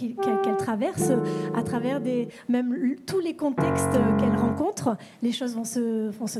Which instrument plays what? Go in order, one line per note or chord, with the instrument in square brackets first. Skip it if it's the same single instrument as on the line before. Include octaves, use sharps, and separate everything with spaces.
[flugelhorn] G4
[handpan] D#3 F#3 G#3 F4 A4 F#5
[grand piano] F#1
[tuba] G#3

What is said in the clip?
qu'elles traversent, à travers des, même tous les contextes qu'elle rencontre, les choses vont se, vont se